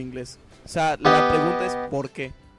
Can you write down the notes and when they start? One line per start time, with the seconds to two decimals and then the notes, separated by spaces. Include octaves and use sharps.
1.05 B3 G4 D#5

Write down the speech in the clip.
inglés. O sea, la pregunta es ¿por qué?